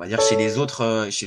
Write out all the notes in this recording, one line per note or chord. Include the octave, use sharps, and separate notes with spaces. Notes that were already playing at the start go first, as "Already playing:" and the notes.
A4 C#5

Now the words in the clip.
va dire chez les autres, chez